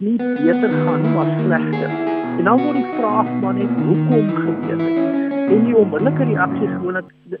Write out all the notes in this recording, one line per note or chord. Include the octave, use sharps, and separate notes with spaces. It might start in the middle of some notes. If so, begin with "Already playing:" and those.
B3
B3
B3
D#3
D#3
E4
D#3
A#3
D#3
G#4
E4
G#4
B2
B2
F#4
F#4
D#4
B2
B2
B2
A#3
D#3
D#3
D#4
E3
G#2
E3
E4
C#4
C#4
C#4
B2
G#2
G#2
D#3
G#2
C#3
F#2
F#2